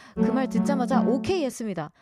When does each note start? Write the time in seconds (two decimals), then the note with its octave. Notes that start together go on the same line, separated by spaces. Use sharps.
0.18 F#3 A3
0.55 F#3 A3
0.91 F#3 A3